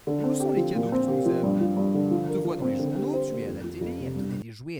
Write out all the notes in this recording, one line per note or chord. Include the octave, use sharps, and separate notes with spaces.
D3
C4
G4
F3
A#2
C4
G4
F3
G2
F3
G2
D3
F3
A#4
F3
C4
D3
G4
C5
A#3
F2
F3
F2
C3
G2